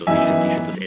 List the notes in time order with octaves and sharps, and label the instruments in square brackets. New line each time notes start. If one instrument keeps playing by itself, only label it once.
[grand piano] F#2 E3 B3 D#4 [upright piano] E5 G#5